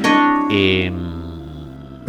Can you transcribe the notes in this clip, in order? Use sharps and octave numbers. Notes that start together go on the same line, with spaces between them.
D4 C#5 D#5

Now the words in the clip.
E, mm,